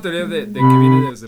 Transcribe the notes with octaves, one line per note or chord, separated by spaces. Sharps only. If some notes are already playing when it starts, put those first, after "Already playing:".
G#3
C3 B5